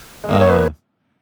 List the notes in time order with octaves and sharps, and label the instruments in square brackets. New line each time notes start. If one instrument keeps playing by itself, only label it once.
[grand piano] G#3
[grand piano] A#3 [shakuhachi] A#4
[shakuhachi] C#5
B4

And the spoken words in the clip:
Uh,